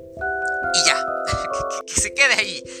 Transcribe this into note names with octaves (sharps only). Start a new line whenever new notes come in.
G4 C5 F#5 F#6
F#5 F#6
F5 F6
E5 E6
D#5 D#6
D5 D6
C#5 C#6